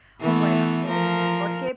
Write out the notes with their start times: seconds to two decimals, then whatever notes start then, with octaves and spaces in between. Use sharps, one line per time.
0.20 E3 A3 B3
0.88 F3 A#4